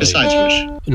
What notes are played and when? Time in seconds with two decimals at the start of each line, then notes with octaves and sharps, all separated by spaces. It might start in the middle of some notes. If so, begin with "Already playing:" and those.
0.23 D4